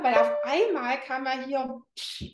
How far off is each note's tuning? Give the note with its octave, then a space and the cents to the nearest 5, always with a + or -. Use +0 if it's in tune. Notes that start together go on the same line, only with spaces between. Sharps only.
D5 +10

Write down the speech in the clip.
Weil auf einmal kam ja hier